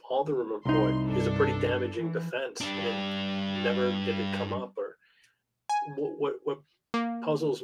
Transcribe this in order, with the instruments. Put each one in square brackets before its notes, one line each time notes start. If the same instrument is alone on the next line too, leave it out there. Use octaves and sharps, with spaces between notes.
[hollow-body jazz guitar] C2 D#4 [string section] C6
[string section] G2 D4 A4
E3
[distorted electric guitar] G2 D4
[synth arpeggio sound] G#5
A#3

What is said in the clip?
Halderman report is a pretty damaging defense, and never did it come up. Or what what, what puzzles